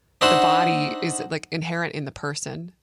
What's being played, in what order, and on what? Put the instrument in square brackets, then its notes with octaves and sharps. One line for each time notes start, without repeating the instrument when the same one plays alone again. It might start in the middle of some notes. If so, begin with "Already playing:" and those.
[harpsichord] D4 D#4 F#4 C5 E5 F#5